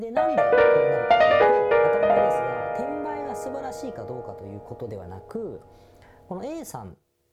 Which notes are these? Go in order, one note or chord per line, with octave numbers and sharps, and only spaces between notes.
D#5 F#5
D5 F5
B4
A#4 D5
F5
D#5
D5
G#4 B4
A#4 D5
D#5
F5
B4 D#5